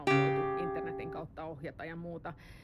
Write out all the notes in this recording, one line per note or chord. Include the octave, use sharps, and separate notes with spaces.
C#3 G4